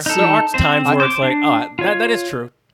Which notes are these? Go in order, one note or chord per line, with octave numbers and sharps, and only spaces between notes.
D#4 A4
C4 C5
C5 D6
D4
F4 C#5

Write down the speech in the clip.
see. there are times I- where it's like, oh, that that is true.